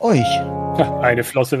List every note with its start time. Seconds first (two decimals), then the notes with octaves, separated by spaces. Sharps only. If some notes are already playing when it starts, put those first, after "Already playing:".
0.17 F2 C#3 G#3 F5
0.89 D5